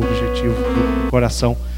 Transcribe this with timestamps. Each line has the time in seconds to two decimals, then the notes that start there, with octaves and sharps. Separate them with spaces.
0.02 B3 C#4
0.56 B3
0.64 A#3 C4
0.74 A3 B3
0.85 A3 B3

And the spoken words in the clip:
objetivo do, do coração